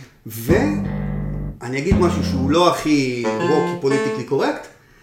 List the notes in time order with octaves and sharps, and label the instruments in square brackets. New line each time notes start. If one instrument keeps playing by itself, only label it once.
[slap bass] G#1 G2 B2 A#3
G1 A2
F2 G#3 A#3 B3
[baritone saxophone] A2
F3
A3